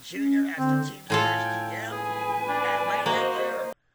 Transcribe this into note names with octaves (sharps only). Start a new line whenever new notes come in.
C#4
D3 C4
A2 F4 A4 G5 G#5
G#4 B4 G#5
D4
A#3 F#4 C5 D#5